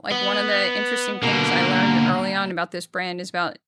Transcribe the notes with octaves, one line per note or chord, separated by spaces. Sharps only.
B3
B2 D3 A#3 A#4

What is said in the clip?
Like, one of the interesting things I learned early on about this brand is about